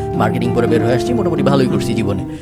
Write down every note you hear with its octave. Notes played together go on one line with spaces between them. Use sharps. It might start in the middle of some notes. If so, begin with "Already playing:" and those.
Already playing: A2 G4
F3
A2 G4
F4
D#4
A3 F4
A2
G3
C3
D#3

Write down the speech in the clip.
মার্কেটিং পরে বের হয়ে আসছি মোটামুটি ভালোই করছি জীবনে।